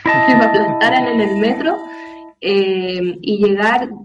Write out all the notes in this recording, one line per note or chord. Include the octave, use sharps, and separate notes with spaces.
E4 D#5 A5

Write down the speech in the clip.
que me aplastaran en el metro eh, y llegar